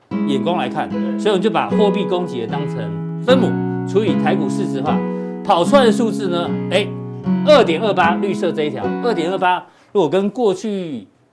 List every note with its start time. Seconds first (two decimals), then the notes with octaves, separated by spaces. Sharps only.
0.11 G#3 C#4 E4
0.90 G#3 E4 B4
1.70 F#3 B3 G#4 B4
2.49 E3 C#4 E4 G#4
3.28 B2 F#3 C#4 F#4
4.07 C#3 G#3 C#4 E4 B4
4.87 F#3 B3 E4 G#4 B4
5.65 C#3 G#3 C#4
6.45 B2 F#3 C#4 G#4
7.24 C#3 F#3 E4
8.03 G#3 B3 E4
8.82 F#3 C#4 F#4 B4